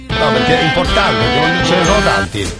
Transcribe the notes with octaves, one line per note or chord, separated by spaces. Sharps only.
A3
B3
C4
G3
A3
B3
C4
E3
A3
G3